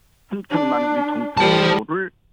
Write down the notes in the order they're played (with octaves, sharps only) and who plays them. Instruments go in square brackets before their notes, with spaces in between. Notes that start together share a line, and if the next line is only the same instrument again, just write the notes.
[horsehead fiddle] D4
[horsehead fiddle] G3 [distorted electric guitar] C5 A5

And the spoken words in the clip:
3천만 우리 동포를